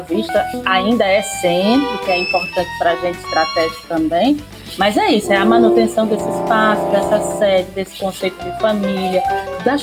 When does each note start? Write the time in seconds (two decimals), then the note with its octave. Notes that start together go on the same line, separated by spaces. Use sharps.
0.14 E4
0.29 F#5
0.54 B3
0.71 C#6
1.15 G5
1.63 G4 B4
2.08 E7
2.54 A#5
2.87 F#4
3.27 C#6 F6
5.24 E2 A#2 F4
5.98 D3 F3 G3 G#3 C4 E4
8.21 F4
8.40 F5
8.60 F#4
8.83 C5
8.97 F#5
9.13 G5
9.30 G3
9.47 C#5
9.60 A3